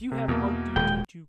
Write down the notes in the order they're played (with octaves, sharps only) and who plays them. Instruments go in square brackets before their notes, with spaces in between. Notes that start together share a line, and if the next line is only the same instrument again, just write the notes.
[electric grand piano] C3
[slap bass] E2 [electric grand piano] B2 A#3
[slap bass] D#1 G#3 [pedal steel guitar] G5